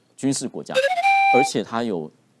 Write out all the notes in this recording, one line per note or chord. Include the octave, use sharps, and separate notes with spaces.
C5
C#5
F#5
F5
G5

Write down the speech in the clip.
军事国家，而且它有